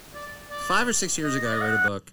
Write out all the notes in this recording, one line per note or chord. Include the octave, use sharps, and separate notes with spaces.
D5
D5
D#5
D5
D#5
F#5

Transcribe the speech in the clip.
five or six years ago, I read a book